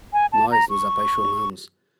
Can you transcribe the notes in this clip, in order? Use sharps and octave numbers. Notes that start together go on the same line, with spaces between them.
G#5
A5
A#5
C#6